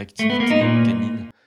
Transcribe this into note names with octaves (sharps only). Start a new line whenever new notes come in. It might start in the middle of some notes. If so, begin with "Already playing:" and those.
A3
B3
A#3
D#4
A#2